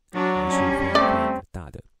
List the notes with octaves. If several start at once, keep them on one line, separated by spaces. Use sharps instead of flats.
F#3 D4 F#4
G3 C#4 D4
A3 C4 D5